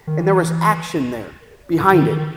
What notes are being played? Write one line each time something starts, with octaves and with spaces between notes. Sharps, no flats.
D#3
E3
D#3
E3
D#3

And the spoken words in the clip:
and there was action there behind it.